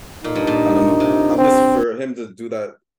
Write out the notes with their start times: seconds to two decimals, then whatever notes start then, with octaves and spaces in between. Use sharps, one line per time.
0.24 A#2 D#4
0.35 G2
0.47 A#2
1.00 C3
1.38 C4